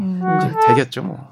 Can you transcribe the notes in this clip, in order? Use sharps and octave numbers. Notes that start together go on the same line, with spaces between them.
F#4
A4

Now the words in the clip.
음. 이제 되겠죠. 뭐.